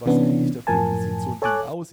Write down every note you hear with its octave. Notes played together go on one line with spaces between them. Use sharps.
C3 E3 B3 C#4 D4
F#2 A2 F3 A#4 G#5 A5
A4 C#5 G#5 A5 D6 F#6